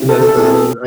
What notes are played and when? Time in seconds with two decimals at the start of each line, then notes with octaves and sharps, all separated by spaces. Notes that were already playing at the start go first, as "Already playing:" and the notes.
Already playing: C4 E4 G4
0.09 A4
0.22 A4
0.37 C4 E4 G4 G#4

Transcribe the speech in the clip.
Can edit that out.